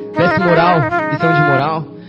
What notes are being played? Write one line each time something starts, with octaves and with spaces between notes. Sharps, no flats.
D#4
F4
D#4
F4
D#4
F4
D#4
F4
D#4
F4
D#4
F4